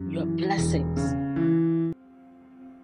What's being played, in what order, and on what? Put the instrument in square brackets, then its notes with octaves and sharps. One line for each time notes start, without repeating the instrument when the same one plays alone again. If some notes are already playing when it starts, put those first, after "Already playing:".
Already playing: [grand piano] F#2
E3
E1
C#3
E3